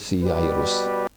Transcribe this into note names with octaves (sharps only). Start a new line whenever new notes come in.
B2 G3 B4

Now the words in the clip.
si Jairus